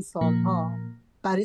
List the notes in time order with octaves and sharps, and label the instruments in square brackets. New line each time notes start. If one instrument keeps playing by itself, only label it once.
[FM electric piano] A#2 F3 A#3